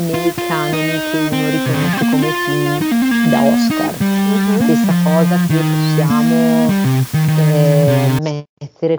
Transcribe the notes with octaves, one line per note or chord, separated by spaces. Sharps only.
F4
F4
D#4
C4
C3
D#3
F3
G3
C4
A#3
C4
F4
D#4
A#3
C4
A#3
D#4
G3
A#3
G3
F3
D#3
A#3
G3
C3
D#3
D#3
C3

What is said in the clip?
nei canoni che uno riconosce come film da Oscar. Mm-hmm. Stessa cosa che possiamo eh, mettere